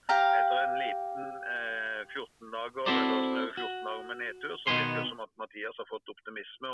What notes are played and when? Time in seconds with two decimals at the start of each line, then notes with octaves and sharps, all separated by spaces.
0.09 G4 F5 A#5
2.86 C4 E4 F#4 A4 C5 D5
3.57 F#4
4.67 B2 D#3 B3 G#5 C6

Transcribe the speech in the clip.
etter en liten eh, 14 dager eller snaue 14 dager med nedtur, så virker det som at Mathias har fått optimisme.